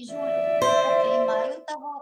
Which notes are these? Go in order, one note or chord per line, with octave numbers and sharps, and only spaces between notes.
D5 E5
C5